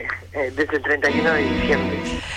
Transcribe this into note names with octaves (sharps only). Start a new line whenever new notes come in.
F#2 E3 A#3 B3 D#4 E4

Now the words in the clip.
desde el 31 de diciembre.